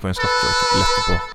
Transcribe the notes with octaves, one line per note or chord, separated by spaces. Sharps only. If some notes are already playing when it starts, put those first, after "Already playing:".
A4 B4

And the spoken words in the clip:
får en skattelette på